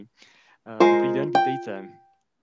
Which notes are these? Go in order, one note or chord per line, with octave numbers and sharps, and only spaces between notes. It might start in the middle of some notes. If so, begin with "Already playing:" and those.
G#3 F4 A#4 C5
G5